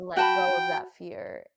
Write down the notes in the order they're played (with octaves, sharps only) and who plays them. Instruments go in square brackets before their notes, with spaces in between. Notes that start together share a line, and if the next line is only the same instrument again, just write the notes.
[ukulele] F#4 A5 B5 [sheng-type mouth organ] G5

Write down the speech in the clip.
let go of that fear